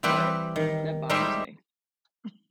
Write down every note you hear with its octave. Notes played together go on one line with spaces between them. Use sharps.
E3 G3 C4 G4 B4
D#3
G3 G#3 D#4 G4 C5 E5